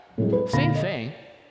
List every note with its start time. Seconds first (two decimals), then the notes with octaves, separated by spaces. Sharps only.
0.18 A2 F#3 G#3
0.33 B4
0.53 A#2 D3 A#3 F5 B5 A#6
0.75 D#5